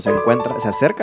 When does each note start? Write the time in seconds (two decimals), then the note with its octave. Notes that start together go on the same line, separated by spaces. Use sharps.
0.06 F#4 A4 D5 B5
0.17 D6
0.28 C#6
0.40 A5
0.51 B5
0.62 A5
0.73 B5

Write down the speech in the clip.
se encuentra, se acerca